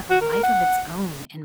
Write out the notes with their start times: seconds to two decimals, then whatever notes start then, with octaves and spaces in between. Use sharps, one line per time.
0.11 F#4
0.22 A#4
0.33 A#4
0.44 F#5